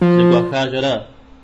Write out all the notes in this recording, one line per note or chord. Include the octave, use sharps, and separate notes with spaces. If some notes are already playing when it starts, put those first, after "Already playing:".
F3